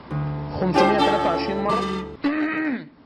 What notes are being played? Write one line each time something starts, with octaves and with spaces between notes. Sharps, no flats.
D2
C#4 E4 F4 G4 C5 G5
A2 C#4 A4
F#3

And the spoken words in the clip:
523 مرة.